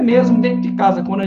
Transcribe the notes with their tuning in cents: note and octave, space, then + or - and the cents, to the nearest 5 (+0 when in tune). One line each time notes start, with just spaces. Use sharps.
F#3 +0 B3 -15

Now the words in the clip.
mesmo dentro de casa, quando a